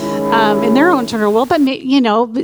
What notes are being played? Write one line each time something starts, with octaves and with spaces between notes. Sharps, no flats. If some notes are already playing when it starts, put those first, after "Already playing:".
Already playing: D#3 G#3 C#4 E4